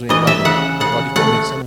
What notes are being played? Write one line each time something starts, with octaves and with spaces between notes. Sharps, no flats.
E3 D#5
E5
C#3 F#5
C#3 F#5
A3 F#5